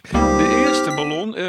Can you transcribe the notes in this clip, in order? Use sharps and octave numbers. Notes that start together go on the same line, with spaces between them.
C#2 G3 A#3 B3 D#4 G4 C5
F6
B6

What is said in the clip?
De eerste ballon,